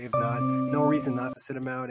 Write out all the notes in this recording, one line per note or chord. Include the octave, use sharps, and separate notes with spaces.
C3 D5 D6
C4
C4
C4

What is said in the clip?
If not, no reason not to sit him out.